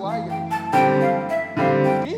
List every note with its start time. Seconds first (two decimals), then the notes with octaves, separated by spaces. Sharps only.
0.09 F5
0.30 G5
0.51 A5
0.73 D3 G3 C4 G5
1.01 F5
1.30 E5
1.57 D3 G3 C4 F5
1.85 G5